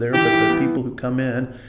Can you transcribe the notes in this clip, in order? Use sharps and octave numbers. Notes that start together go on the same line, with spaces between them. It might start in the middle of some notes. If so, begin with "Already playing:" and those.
E3 G4
E3
B3